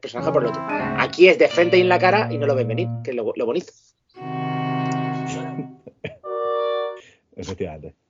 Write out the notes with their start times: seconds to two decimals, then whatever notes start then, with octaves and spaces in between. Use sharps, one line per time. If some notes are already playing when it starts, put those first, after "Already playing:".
0.18 E2 C#3 F3 C#4
0.43 E3 C4 E4
0.68 G#3 D4 D#5 A5 D#7
0.79 D2 G#2 C#3 C4 F#4 E5
1.51 A#2 D5
4.20 C3 D#3 F#4
6.26 F#4 A#4 D5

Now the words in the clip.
personaje por el otro. Aquí es de frente y en la cara y no lo ves venir, que es lo, lo bonito. Efectivamente.